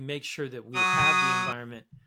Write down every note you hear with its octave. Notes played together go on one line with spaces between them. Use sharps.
F#3 D#6